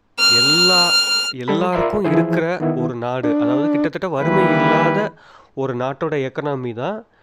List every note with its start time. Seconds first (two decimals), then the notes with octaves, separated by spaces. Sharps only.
0.19 F6
1.48 G3 A4 B5
1.73 F4 A#4 D5 E5 B5 C6
2.05 E3 F3 E4 G#4 C5
2.60 D#3 B3 E4
3.23 D4
4.20 D#3 E3 G3 A#3 E4 B4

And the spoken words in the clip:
எல்லா எல்லாருக்கும் இருக்கிற ஒரு நாடு அதாவது கிட்டத்தட்ட வறுமை இல்லாத ஒரு நாட்டோட எக்கனாமி தான்